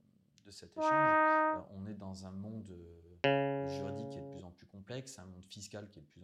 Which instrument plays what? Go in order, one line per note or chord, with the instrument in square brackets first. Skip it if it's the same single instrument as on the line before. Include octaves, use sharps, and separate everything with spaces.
[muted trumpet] D#4
[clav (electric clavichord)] C#3